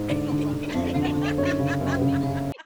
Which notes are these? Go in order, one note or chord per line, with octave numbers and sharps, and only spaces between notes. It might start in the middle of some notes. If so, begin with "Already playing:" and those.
Already playing: G#2
D3 D5
D3
D3
F2
D3
D3
F#2 C#5
C#3
F#2
C#3
C#3